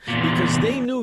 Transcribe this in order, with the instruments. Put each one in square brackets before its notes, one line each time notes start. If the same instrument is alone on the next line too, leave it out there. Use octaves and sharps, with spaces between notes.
[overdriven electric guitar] E2 A#2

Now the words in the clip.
Because they knew